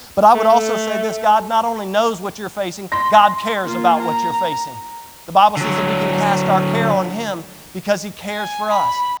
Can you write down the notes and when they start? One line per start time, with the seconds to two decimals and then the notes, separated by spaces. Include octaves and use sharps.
0.35 A3
2.92 C6 A#6
3.65 A#3 F4
4.02 A#5
5.57 D3 F#3
8.29 G#5
8.72 B5